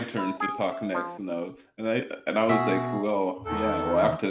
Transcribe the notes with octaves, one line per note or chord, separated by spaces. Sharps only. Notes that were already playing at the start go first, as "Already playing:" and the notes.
E4
G#4
E5
F3
B2 F#4 G#4 E5
E2 D#3 A4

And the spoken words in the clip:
turn to talk next, and I and I and I was like, well, yeah. Well, after